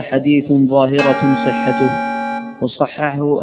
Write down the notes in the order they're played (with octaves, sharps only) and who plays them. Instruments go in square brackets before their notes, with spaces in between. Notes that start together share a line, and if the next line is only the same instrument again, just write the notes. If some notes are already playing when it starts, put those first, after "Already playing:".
[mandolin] A#3 [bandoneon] C#4 G5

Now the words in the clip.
حديث ظاهرة صحته. وصححه